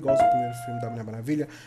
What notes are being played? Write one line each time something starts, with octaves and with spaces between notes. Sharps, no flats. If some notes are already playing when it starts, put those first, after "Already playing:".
E5
F5